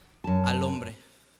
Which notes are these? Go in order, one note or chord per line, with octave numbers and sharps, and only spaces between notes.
F#2 A5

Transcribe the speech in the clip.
al hombre.